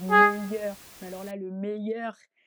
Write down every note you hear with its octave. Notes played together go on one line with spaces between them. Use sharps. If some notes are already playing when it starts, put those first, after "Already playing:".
G#4